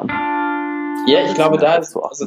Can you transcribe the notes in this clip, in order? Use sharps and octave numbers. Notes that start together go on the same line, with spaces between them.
D4 F4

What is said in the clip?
an. Ja, ich glaube, da, ist, also